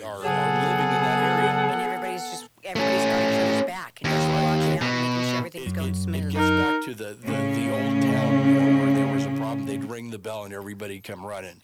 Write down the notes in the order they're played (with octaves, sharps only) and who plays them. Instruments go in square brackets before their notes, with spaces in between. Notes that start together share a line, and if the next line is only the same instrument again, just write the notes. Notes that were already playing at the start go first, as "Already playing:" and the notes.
[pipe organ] C#3 F#3 A5 [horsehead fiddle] B3 A4 [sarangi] G#4 [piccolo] F#5
[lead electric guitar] A3 C#4
D#2
B2
[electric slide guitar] F#2
[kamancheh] D#4 A#4
[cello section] A2 C#3 C#4